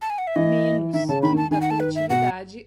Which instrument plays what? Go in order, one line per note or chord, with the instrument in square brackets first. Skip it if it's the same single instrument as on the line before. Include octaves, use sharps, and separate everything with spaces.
[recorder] A5
G#5
F#5
E5
[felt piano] E3 [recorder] D#5
[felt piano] D#3 [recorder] E5
[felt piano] C#3 [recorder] A5
[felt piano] D#3 [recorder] B5
[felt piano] D#3
[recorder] A5
[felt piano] D#3 [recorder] G#5
[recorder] F#5
A5
B4
E5
[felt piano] B2 [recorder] F#5